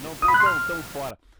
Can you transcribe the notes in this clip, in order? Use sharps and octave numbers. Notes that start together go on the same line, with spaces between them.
D#6
B5
F#6
C6
F6